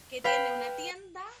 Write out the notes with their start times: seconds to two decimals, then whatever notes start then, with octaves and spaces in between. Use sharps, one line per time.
0.24 B4 F5 G5 B6